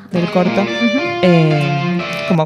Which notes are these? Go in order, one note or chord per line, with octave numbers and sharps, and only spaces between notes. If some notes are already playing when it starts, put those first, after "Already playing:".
G#3
A#3 F4
D5
F4
F3 F5
D5 E5